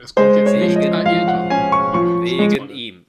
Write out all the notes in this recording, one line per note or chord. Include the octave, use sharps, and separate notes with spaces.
G#3 C5
C#5
F3
D#5
F3 F5
F#5
C#4 G#5
C#6
F3 C#6
G#3